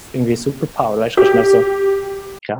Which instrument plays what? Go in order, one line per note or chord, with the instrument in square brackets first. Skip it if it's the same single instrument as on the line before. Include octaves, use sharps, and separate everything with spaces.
[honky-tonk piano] G4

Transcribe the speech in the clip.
irgendwie Superpower. Weißt du, kannst du so, keine